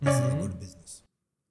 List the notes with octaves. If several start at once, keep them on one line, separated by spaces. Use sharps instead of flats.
C#4 C#5 D5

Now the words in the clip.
good business